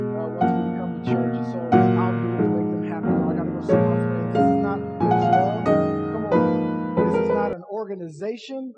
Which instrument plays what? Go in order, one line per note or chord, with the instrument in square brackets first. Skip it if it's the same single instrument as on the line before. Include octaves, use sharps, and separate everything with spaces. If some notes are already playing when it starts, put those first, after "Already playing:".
Already playing: [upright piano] B2 G#3
F#2 F3 A#3 F#5
B2 A#3
A#2 F#3 A#3 F#5
G#2 F3 G#3
F2 D#3 F#3 A#3
A#2 F3 G#3 C#5
F#2 C#3 G#3 F5
A#2 F3 G#3 G#5
F#5
F5
F#5
F#2 D#3 G#3 D#5
G#2 F3 A#3 B4
F2 F3 G#3 B4
A#4
B4